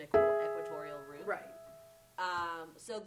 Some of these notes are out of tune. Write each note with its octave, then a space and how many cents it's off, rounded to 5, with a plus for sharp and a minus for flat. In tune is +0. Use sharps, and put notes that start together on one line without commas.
G#4 +0 E5 +0